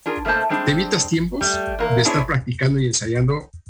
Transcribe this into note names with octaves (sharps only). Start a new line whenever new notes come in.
D4 F4 G#4 A#4
B2 A3 A#3 C5 A5
G3 G#3 C4 D4
G3 A3
E2 A#3 A#4
B3 C4 D4 E4 G#4 C#5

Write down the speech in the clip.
Te evitas tiempos de estar practicando y ensayando